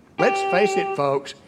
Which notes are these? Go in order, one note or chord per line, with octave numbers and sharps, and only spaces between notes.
G4